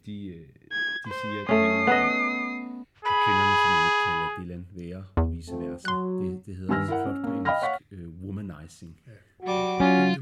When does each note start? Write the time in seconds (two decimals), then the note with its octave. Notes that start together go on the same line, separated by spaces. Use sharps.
0.72 G#6
1.07 C5
1.49 A3 C#4 D#6 C7
1.87 B3 B4 D#5
3.05 G#4 B5
5.17 E2
5.48 F3 A3 C4
5.85 F#3 C6 F#6
6.69 G2 D#3 G#5 E6 F6 A#6
6.88 E4 A#4 F#5
7.06 C#4
7.23 A#3 C#4
7.45 D#5 F5 G5 B5 F6 A#6
7.62 C#5 F5 F#5 C#6 B6
9.42 F#3 G3 F#4 D6
9.80 F#3 C#4 F4